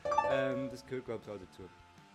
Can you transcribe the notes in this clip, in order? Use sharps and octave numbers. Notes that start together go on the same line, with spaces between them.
D5
D6
A5
D5
C#5